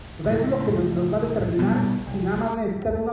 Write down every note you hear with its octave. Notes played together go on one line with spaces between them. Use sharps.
C#2 A2
B2 G3
C2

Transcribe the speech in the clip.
O sea, eso es lo que nos va a determinar si nada más necesitan uno